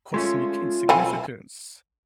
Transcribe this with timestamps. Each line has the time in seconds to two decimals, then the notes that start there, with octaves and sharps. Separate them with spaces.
0.14 G#3 A3 C#4 F4
0.89 B1 F3 C4 E4 A4 G#5